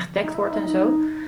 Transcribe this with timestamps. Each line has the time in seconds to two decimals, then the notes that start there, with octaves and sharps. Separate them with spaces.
0.23 D#4
0.34 E4
0.45 E4
0.51 D#4
0.67 D#4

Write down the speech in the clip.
getagd wordt en zo.